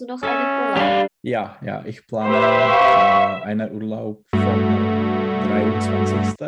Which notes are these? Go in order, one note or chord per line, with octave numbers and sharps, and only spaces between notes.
C#4 A4 E5 G#5
G3 D4 G4 F5
G4 B4 C5 E5
F5 C#6
G2 A3 F#4